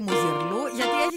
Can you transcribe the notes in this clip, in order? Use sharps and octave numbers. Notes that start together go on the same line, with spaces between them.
F4 A#4 D5
F4 A#4 D5 F5